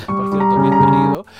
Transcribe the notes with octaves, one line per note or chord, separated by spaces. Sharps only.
G3 C#6
G3
A#5
C#3
A#5
C#3